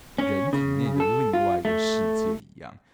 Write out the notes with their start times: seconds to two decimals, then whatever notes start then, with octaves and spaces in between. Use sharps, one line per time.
0.18 C#4
0.53 C#3
1.00 A4
1.33 F4
1.65 A3